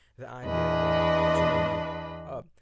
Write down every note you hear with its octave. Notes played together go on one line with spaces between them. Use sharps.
E2 D4 B4 D#5